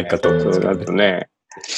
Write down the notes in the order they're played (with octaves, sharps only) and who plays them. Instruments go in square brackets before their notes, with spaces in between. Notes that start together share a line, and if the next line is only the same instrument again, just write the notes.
[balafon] E3 A4 C5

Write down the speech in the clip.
いいんじゃないかと思うんですけどね